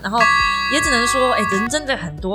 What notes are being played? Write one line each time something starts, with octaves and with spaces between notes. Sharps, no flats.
C#6 D6 G#6 B6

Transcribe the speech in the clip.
然后。也只能说，哎，人真的很多。